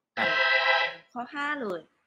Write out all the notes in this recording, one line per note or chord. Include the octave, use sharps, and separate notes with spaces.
C5 E5 G5 G#5 A#5 B5